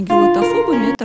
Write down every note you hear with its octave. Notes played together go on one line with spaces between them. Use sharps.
F4
A#4
C#4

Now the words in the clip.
гелотофобами это